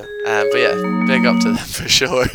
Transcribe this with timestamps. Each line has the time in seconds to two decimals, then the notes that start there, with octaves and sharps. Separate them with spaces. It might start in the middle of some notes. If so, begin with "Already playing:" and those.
0.03 G#4
0.20 G#4
0.36 C#5
0.51 D#4
0.69 F#3
0.84 A#3
1.01 A#3
1.16 A#3
1.33 D#4